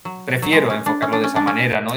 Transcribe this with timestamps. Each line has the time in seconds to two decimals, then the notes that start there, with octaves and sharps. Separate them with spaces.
0.05 F#3
0.42 F#3
0.53 G#3
0.70 C#4
0.86 D4
1.02 C#4
1.13 D4
1.24 C#4
1.36 D4
1.47 C#4